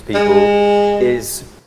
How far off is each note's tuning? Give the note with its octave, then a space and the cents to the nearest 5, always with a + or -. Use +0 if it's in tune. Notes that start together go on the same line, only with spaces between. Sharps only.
G#3 -25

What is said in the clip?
people is